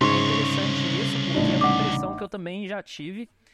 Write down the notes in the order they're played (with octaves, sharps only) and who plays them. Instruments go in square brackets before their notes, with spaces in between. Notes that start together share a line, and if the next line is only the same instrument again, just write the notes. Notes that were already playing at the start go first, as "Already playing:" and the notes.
[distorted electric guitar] C2 C#5 [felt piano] G#2 [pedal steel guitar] C#3 [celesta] C6 C#6
[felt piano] A1 D4 D#4
[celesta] F#5 D6